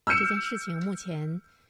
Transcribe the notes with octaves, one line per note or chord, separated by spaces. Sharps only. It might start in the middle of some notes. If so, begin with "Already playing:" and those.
E6 F6 G6 C#7 E7